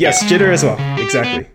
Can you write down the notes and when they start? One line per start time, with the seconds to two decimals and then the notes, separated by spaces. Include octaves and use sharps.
0.06 F#5
0.21 G#3
0.38 C#2
0.79 C#3
0.97 G4
1.24 B3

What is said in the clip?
Yes yeah. jitter as well. Exactly.